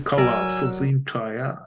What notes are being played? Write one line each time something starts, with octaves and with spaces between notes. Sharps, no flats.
F#3 A#4 D5 G#5 E6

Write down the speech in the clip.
collapse of the entire